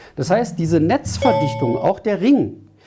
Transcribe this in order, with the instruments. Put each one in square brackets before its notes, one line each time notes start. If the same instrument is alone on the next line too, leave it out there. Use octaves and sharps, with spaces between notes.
[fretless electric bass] D#3 F3 A3
D1 G#2
F2 A2 F#3
[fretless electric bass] A#2 A3 [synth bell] C#5 A5